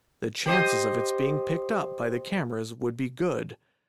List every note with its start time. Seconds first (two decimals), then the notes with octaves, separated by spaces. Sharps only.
0.46 G4 C5 D#5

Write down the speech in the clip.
the chances of its being picked up by the cameras would be good